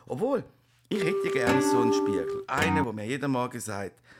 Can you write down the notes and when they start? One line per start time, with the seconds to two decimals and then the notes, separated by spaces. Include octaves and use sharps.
0.95 G4
1.47 C#4 D4
2.58 F#2 D#4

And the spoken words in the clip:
Obwohl, ich hätte gerne so einen Spiegel. Einen, der mir jeden Morgen sagt,